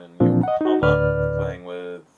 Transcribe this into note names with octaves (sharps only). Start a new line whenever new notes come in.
A#2 E3 F3 C4 D4
D#5 F#5
D#4 F#4
D2 A2 D3 B4 D5 F6